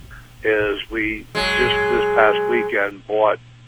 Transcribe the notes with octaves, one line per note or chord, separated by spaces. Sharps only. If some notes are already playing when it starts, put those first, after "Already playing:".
F#3 G#3